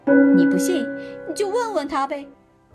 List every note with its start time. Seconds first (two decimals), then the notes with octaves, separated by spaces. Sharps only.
0.07 C#4 B4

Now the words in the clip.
：“你不信，你就问问他呗。”